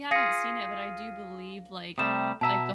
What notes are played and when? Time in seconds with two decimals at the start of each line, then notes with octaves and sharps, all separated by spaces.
0.11 F4 G#4 F5 A#6 C#7
1.98 C3 G3 A3 D#6 E7
2.41 B2 E5 A5 A#5